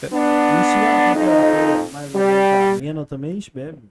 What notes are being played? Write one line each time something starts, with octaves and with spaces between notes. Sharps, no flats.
B3 D4
F2 D#4
G3